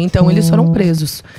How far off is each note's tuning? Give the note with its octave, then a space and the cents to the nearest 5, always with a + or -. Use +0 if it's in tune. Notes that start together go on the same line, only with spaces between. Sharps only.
E3 +5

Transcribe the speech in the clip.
Então eles foram presos.